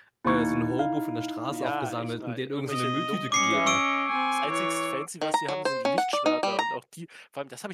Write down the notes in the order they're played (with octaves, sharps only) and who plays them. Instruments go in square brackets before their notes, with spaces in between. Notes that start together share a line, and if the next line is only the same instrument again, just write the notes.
[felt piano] D#2 C#6 [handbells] D#4 E4
[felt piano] F5
[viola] D#5
[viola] C#4 D#5 [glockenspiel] D6 C7 C#7
[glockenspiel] C#6 E6 D7
[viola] C4 G#5
E3 C#5
[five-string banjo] D#3
A#5
F#3
C5
C#4
F#5
D5
D#4
G3
A#5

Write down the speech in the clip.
äh, so einen Hobo von der Straße ja, aufgesammelt und denen irgendeine so Mülltüte gegeben. Da, das einzigste Fancy, was sie haben, sind Lichtschwerter und auch die, vor allem, das habe